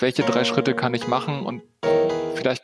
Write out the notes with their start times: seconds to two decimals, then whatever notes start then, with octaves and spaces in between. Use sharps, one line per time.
0.21 A#2 A#4 C#5
1.02 G#4 B4
1.83 E2 D#3 A#4 C#5
2.10 G#4 B4